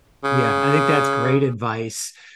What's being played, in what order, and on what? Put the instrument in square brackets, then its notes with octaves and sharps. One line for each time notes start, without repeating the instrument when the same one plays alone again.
[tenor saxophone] C#3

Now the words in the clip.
Yeah, I think that's great advice.